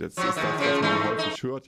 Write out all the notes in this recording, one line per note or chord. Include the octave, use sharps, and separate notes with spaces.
F3 F#3
E2 D#3
C#3 F3 A3
E3 A3 D#4
D#4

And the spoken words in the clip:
Jetzt ist das, was man häufig hört.